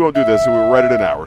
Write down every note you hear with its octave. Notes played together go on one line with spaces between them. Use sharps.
E5